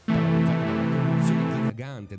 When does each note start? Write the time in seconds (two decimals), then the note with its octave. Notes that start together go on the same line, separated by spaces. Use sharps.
0.08 C3 E3 A3
0.67 C3 E3 A3
1.27 C3 E3 A3